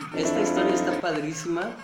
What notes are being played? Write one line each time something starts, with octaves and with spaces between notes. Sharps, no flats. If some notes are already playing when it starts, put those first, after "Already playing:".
F2 D4
D4 E4
F4
E4
D#4 F4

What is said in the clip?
esta historia está padrísima.